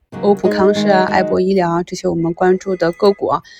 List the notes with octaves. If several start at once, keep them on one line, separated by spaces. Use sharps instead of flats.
D#2 C#3 F#3 A#3
G#3 D#4 G#4 D#5
D#3 G#3 D#4
D#3 G#3 D#4 F#4